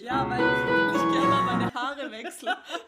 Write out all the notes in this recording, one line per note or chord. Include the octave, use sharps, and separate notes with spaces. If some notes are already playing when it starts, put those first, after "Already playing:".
C#2 B2 G#3 C#4
C#2 B2 G#3 C#4 B4
F#2 E3 G#3 B4
F#2 E3 G#3 C#5
A#1 A#2 F#3 C#5
A#2 F#3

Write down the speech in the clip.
Ja, weil ich, weil ich gerne mal meine Haare wechsle.